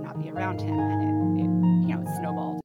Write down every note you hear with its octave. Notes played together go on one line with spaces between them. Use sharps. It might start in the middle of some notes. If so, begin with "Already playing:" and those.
Already playing: C3 G#3 D#5
D#3
G#2 F5
G#2
A#5
G#2 G#5
A#3
F3
F3
F3 A#5
C3
D#3 G#5
F#5
A#3 G#5